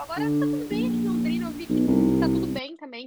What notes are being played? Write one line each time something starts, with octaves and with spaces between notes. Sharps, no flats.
D3
A#1
B1
C2